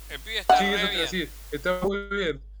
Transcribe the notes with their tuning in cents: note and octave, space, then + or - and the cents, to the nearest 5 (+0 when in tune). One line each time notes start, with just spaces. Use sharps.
D3 +0 F#5 +0